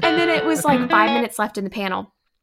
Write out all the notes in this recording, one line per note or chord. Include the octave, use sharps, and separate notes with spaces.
A4 F#5
F2 B3
E4
C#5 G#5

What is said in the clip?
and then it was like five minutes left in the panel.